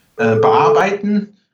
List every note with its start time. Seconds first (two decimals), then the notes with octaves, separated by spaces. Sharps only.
0.18 A4
0.26 G#4
0.35 A4
0.62 A4